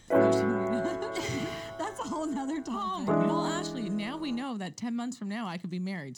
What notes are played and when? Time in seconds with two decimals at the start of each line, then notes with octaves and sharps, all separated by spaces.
0.10 A2 F#3 C#4 E4 B4
3.08 E3 G#3 D4